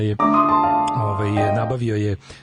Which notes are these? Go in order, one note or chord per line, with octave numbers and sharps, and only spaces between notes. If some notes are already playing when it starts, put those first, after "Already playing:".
D3 A3 A#5 D6
C6 D#6
A5 C6
F5 A5
D#5 G5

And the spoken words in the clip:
je ovaj nabavio je